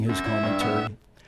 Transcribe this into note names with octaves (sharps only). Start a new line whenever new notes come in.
F#2 E5
E4
G2
B3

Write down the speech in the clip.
his commentary.